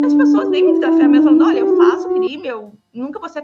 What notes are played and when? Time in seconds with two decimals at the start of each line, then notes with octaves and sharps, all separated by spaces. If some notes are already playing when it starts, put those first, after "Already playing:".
Already playing: D4
0.38 G4
0.50 F#4
0.67 E4
0.85 E4
1.02 D4
1.19 D#4
1.37 E4
1.54 G4
1.71 F#4
1.78 F4
1.87 F#4